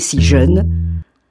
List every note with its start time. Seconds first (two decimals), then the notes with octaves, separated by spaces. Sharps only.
0.17 E2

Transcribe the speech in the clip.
si jeune,